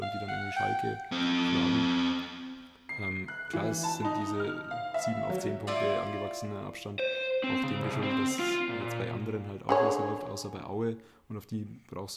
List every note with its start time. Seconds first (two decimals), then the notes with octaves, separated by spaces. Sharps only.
0.02 F5
0.28 F#5
0.57 G5
1.12 C4 A4
2.89 C7
3.28 F#6
3.53 E3
3.83 A5
4.05 D#4
4.40 F6
4.71 F5
4.94 E5
5.30 F#3
5.67 E4 F4 D5
6.99 C5
7.44 C4
7.64 C#3
7.82 C2
8.03 C4
8.39 F4
8.69 A#2
9.69 D3 G#4 C#5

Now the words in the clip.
und die dann irgendwie Schalke schlagen. Ähm, klar, es sind diese sieben auf zehn Punkte angewachsene Abstand auch dem geschuldet, dass jetzt bei anderen halt auch was läuft, außer bei Aue. Und auf die brauchst